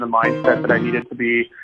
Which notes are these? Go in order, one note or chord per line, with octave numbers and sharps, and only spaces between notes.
D#3 C5
C4 E4 C5 C#5
D#3
G#2 D#3 F3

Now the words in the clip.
the mindset that I needed to be